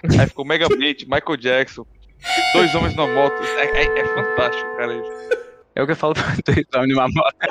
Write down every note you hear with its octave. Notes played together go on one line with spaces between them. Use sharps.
F5 F#5
B3 F4 A4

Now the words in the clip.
Aí ficou Megamente, Michael Jackson, dois homens numa moto. É, é- é fantástico, cara. Isso. É o que eu falo pra dois homens numa moto.